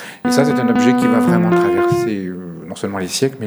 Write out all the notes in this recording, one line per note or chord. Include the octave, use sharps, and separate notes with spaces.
B3
B3
B3
B3
F3
F4
F4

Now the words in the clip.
Et ça, c'est un objet qui va vraiment traverser euh, non seulement les siècles, mais